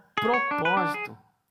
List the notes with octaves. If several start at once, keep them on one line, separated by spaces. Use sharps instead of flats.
G#4
C#5
D4
B4
D4
G#4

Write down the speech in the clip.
propósito.